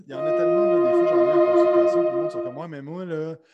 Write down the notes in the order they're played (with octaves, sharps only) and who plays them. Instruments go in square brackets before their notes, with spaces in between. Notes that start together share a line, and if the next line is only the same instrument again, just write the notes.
[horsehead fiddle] F4 D#5